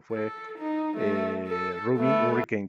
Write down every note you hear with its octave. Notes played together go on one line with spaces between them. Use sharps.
A4
D#4
A3
A4
A3 B3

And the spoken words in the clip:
fue eh, Rubin, Hurricane